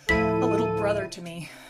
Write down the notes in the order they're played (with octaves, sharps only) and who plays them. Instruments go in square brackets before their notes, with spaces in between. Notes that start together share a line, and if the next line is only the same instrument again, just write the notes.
[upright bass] D2 A2 [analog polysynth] F3 E4 D#7 [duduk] A4 [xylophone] B6